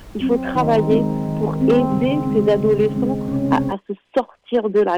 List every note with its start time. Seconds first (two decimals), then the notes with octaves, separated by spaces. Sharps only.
0.20 F#3 C4
0.55 D#3 D#4
0.89 G#3 C4
1.23 D#3
1.57 G#3 C4
1.92 C#3 C4
2.25 G#3 C4
2.59 C#3
2.94 G#3 C4
3.28 C3 C#4
3.51 C4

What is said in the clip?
il faut travailler pour aider ces adolescents à, à se sortir de là.